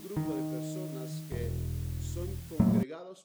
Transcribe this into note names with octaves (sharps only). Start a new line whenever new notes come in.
D#3
E1
A#2 F#3 A3 A#3